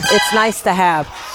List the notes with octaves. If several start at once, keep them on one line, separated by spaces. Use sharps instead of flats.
G#5 B5 G6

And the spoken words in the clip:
It's nice to have